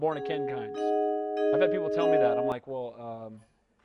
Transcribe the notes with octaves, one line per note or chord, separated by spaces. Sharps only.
C#4 G#4 F#5
D#4 G#4 D#5 F#5
D#4 G#4 D#5
C#4 G#4 D#5 F#5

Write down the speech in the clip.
born again kinds? I've had people tell me that. I'm like, Well, um,